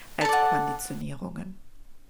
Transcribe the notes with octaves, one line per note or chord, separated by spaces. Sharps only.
A4 D5 F#5 A5